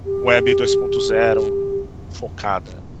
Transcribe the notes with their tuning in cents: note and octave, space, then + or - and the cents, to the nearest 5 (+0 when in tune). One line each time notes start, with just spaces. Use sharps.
G4 +15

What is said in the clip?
web 2.0 focada.